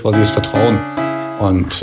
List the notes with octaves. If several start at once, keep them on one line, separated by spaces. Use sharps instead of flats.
C#3 E4
C#3 D4
C#3 E4